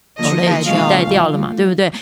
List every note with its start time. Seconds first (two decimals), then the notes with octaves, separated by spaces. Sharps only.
0.17 D3 F3 A#3 D#5
0.65 B2 G#3 D4 F4 F5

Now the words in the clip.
取代 OLED 取代掉了嘛，对不对？